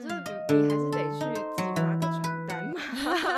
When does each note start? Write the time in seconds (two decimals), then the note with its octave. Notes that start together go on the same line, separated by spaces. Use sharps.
0.09 F5
0.26 D#5
0.49 D3
0.70 C6
0.92 A4
1.21 D#4
1.35 C5
1.58 F#3
1.76 E3
2.02 E4
2.24 B4
2.50 F#5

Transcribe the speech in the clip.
就是比如你还是得去自己发个传单嘛，